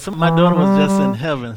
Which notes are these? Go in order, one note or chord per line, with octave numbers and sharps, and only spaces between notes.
E3
F3
F3
G3
G3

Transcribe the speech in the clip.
So my daughter was just in heaven.